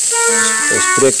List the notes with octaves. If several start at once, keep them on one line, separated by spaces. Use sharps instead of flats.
A#4
A3
D4
F#4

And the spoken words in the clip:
sp spreek